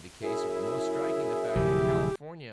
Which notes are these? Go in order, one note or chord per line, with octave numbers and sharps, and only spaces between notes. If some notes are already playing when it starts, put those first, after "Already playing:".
F#2 E4 G#4 E5
D1 C3 F3 G4